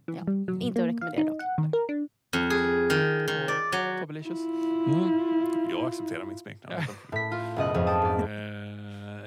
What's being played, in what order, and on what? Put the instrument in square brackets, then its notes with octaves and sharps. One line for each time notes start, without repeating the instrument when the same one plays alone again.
[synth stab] E3
G3
F#3
A#3
F5
D#4
F#5
D#3
A#4
D4
[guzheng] F2
G#4
D#3
D#3
D5
F#3
[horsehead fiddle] E4 F4
[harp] A2 B6
F4
F#1 B2 D#5 F#6
F2 G#2 F3
G5 A5 D#6
G#2 D5